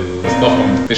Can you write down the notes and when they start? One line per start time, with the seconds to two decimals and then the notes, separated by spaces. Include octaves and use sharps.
0.24 D#1 B3 C4 D#4 F4 A#4 D5